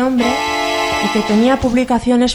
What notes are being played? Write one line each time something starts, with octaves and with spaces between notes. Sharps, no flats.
D4 F4 A4 E5 G#5 B6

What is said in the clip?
hombre y que tenía publicaciones